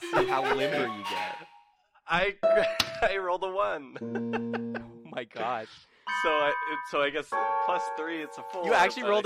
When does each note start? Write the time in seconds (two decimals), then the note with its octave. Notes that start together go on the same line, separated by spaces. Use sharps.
0.02 F4
0.15 F#4
0.27 G5
0.45 G#4
0.59 D5
0.72 F#5
0.86 C#6
1.04 A#5
1.16 G#5
2.43 E5
4.01 A#2
6.07 B5 C6 D#6 G6 A6 C#7
7.32 A#4 C#5 G5 A5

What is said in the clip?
see how limber you get. I I rolled a one, Oh my gosh. so I so I guess plus three. It's a four. You actually rolled